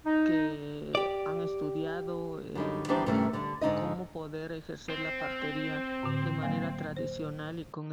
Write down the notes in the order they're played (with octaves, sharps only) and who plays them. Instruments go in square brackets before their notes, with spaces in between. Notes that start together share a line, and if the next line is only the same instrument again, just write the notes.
[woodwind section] D#4
[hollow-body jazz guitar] G4 D5
[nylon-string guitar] F#2 G3 D#4
D#3 E3 G3 D4 C5
G2 C3 D#3 E3 A3 C#4
D3 G3 D4
G#2 D3 D#4 D#5
[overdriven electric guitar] C4
[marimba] G5 F6
A2 D3
F#3 A#3 F5
C5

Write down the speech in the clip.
que han estudiado cómo poder ejercer la partería de manera tradicional y con